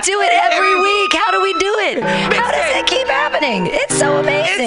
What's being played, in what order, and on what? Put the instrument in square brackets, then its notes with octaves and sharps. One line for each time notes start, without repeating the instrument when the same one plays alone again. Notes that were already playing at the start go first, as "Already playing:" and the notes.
[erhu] F5
D#6
E6
[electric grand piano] E3 G3 [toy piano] C#5 A5
[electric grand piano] C#2 B4 E6
[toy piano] E4 F5
[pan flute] A#5
[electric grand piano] C3 D#3 [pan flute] G4